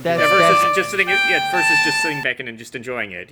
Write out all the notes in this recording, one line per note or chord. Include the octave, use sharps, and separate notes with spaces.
D5
G5
A5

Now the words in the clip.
do That's- any of Yeah, versus that. just sitting. Yeah, versus just sitting back and just enjoying it.